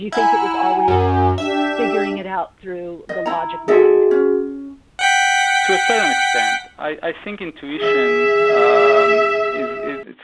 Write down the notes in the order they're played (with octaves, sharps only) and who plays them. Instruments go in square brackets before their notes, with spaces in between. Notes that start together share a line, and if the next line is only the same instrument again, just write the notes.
[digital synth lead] E4 [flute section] F#5 G#5 A#5
[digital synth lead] F#2
[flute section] D4 G4 [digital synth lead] E5
[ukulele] D#5
E4 A#5
[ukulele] D#4 A4 E5 [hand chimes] F#4 G#4
[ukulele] C#4
[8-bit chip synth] F#5 G5 B6
[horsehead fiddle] G#4 E5